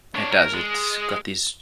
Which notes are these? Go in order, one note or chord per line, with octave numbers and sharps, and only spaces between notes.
D4 C#5
A#4
G#3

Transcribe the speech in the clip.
it does. It's got these.